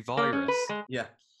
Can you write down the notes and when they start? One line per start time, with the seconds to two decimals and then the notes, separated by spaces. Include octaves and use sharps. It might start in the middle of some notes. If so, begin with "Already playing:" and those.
0.17 A#3
0.33 C#4
0.48 B4
0.69 G#3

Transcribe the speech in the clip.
virus. Yeah,